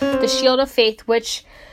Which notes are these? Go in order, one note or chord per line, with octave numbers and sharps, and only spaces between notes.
C#4
C4